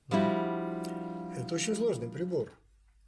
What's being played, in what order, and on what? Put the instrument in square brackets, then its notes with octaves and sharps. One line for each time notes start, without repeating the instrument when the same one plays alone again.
[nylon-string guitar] F3 G3 D4 E4 F#4